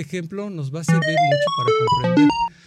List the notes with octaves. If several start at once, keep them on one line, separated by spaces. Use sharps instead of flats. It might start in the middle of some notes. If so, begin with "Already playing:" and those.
E3
D#5
F5
D5
C#6
A4
B5
F3
D4
A#5